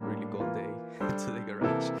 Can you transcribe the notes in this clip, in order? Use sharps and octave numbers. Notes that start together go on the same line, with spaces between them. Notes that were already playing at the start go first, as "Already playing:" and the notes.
Already playing: A2 G3 A#3 D4
E3 A#3 F4
G3 D4 A4 C5
C3 E3 A#3 E4 A4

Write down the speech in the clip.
really cold day to the garage.